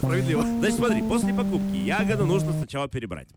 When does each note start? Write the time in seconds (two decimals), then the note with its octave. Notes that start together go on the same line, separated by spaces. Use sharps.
0.03 C3
0.35 A#3
0.68 A#3
0.78 A#3
0.89 A3
1.01 A3
1.11 A#3
1.23 G3
1.99 G3
2.09 C3
2.20 D3
2.31 D#3